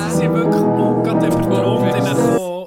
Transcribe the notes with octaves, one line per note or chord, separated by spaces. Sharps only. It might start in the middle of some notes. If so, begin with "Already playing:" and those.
Already playing: E2
D#3 G3 B3
E3
G#3 D#4 G#4
B2
A#3 D#4 G#4
E3
G3 A#3 D#4 G4
A#2
G3 B3
B2
G3 B3
C#3
E3 A#3